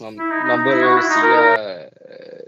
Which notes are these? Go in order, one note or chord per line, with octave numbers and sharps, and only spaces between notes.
E4
D#4
D#4
D#4
E4
F#4
E4
D#4
A#4
A#4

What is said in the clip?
Man, man börjar ju se eh,